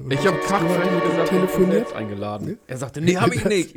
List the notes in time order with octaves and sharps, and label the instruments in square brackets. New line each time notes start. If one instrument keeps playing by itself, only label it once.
[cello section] D4 D#4 F#4 A#4 C#5 D5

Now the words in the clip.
Und ich habe Kach mit gesagt, ihm telefoniert. Er eingeladen. Er sagte, nee, habe ich nicht.